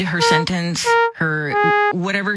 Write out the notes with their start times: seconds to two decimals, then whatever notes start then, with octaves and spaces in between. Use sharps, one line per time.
0.20 A#4
0.86 A#4
1.52 G#4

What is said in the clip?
her sentence, her whatever